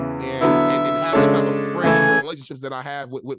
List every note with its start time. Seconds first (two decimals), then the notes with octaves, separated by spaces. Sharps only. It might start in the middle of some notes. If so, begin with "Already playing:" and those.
Already playing: E2 C#3 E3
0.41 D3 F#3 B3 E4 E5
1.12 C#3 G#3 D4 A4 C#5
1.83 C#3 E3 A3 E4 A4 G#5